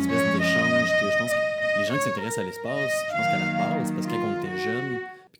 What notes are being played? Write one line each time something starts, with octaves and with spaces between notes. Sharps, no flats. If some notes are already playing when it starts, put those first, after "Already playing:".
Already playing: F#2 F3 G#3 C#4
C#5
D#5
D#5
D#5
C#5
A#4
D#5
D#3 F#3 A#3 F5
F4
F#4